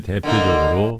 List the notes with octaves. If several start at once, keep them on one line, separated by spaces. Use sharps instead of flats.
D3 A#3 D#4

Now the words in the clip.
대표적으로